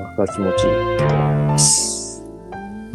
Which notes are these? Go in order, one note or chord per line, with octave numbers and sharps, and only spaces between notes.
F4 C5
D2